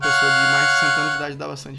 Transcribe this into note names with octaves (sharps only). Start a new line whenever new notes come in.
C#5 F5 F#5